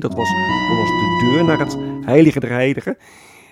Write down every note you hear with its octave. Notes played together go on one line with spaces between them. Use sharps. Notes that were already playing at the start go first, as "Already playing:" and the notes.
F#2
A#5
F#3
B1 B5
F3
B1
F3
A#2
B1
C#3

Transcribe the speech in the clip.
Dat was, dat was de deur naar het heilige de heilige.